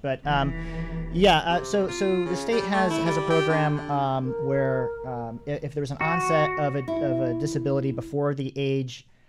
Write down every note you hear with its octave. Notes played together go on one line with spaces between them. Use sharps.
D#1 E3
C3
F4
C#3
G3
A3
E4
G3
G4
D3
D3
A#4
F#4
E4